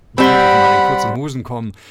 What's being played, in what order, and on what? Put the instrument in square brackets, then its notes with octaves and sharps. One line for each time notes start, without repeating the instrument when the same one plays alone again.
[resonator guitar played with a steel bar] G3 C4 [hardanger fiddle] F#5 B5